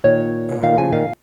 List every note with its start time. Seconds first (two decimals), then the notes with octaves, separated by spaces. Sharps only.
0.04 A#2 D#3 C#5
0.63 A#2 D#3 F5
0.77 C#3 F3 G#5
0.92 A#2 D#3 F5